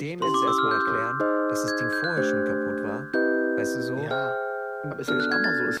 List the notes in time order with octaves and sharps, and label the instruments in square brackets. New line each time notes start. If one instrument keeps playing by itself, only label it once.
[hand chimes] C#4 E4 G4 [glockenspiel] C6
[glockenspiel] D6
E6
F6
G6
[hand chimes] D#4 G#4 C5 D#5
[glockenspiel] G#6
G#6
G6
F#6
[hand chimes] A3 D4 G4 C5
[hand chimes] C4 E4 G4 B4 D#5 [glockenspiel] G6
[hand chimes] G#4 C5 E5 G5 [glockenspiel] F6
[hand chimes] B3 D4 F#4 A4 D5 [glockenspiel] F6
[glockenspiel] F#6
G#6
A6